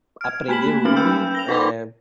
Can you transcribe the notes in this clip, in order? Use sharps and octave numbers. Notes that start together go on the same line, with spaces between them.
F6 G#6
A3 A#3 B5 B6 E7 F#7
F#3 C#4 B4 F6 F#7
G5 B5 E6 G6
A#6 F7
D#4 A4 B4 B5 C6 D6